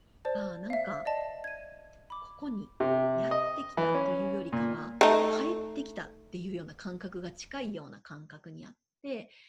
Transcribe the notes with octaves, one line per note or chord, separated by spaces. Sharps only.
C5 D5 A5
E5 F5
D5 D#5 A5
G#6 D#7
B5 D6
C3
D#5
E3
C#4
A#2
A3 D#4